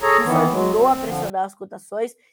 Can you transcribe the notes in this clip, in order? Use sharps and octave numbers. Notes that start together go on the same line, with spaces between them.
G#4 A4 C#5 A#5
D#3 E3 B3
F#3 G#3
C4
D3 F3